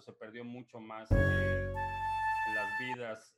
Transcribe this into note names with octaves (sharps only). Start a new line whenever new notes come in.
F#1 C#5
A5